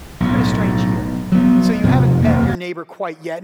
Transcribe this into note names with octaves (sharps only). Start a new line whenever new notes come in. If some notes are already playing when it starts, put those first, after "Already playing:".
B1 A2
F#3 B3
F2 C3
D#1 A#3